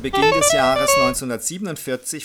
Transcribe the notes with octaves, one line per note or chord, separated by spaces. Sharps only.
G4
A4
C#5
D5
E5
E5
D5
C#5